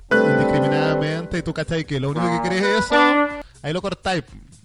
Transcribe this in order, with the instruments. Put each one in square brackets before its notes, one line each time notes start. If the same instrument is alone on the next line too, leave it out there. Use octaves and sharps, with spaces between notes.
[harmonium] G3 C4 D4 [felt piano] A3 A4 [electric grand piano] B4 F#6
[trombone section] A#2
B4
D4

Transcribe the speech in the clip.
indiscriminadamente y tú cachai que lo único que quieres es eso, ahí lo cortáis.